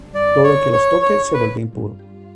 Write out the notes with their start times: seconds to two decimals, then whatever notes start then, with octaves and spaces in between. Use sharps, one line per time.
0.15 D5
0.43 C#5
0.73 C#5
1.02 C#5
1.34 B4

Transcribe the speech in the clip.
Todo el que los toque se vuelve impuro.